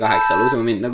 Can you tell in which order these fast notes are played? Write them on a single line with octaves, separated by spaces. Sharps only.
A5 E6 B5 G6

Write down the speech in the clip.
kaheksa olla, usu mind, no